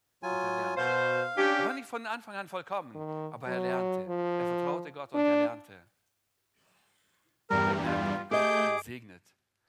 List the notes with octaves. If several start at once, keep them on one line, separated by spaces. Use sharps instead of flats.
F#3 F4 G#5
B2 C5 F5
C#4 D4 G4
D#3
F#3
F3
D4
E2 G2 G3 A#4
F4
A3 G4 G#4 D#5 D6 G6